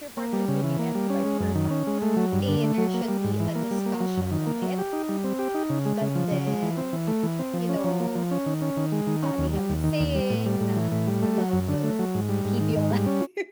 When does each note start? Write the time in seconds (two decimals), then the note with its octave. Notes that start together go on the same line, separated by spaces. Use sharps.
0.17 A#3
0.33 G3
0.48 C#3
0.64 E3
0.79 A#3
0.95 G3
1.10 C#4
1.25 G#3
1.40 F#2
1.55 D#3
1.70 C#4
1.87 G#3
2.02 A3
2.17 F#3
2.33 G2
2.48 D3
2.63 A3
2.78 F#3
2.94 A#3
3.08 G3
3.24 G#2
3.40 E3
3.55 A#3
3.71 G3
3.86 A#3
4.00 F#3
4.17 F#2
4.31 D#3
4.47 A#3
4.62 F#3
4.78 G4
4.93 D#4
5.09 G3
5.24 C4
5.39 G4
5.54 D#4
5.70 C#3
5.85 G#3
6.01 C#3
6.15 F3
6.31 C#3
6.47 G#3
6.62 E3
6.77 C4
6.93 E3
7.08 A3
7.23 E3
7.39 C4
7.54 F3
7.69 C#4
7.84 F3
8.00 A#3
8.15 F3
8.31 C#4
8.46 D#3
8.62 C#4
8.77 D#3
8.92 G#3
9.07 D#3
9.23 C#4
9.38 D#2
9.53 G3
9.69 D#2
9.84 D#3
10.00 D#2
10.15 G3
10.30 A2
10.46 G3
10.60 A2
10.76 E3
10.92 A2
11.07 G3
11.22 A3
11.38 F#3
11.53 F#2
11.68 D3
11.83 A3
11.99 F#3
12.14 G#2
12.29 G3
12.45 G#2
12.61 D#3
12.76 G#2
12.91 G3
13.06 C#4